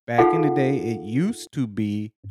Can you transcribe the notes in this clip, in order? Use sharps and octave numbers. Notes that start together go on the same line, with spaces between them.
D#4 F4 G#4 A4 F5 F#5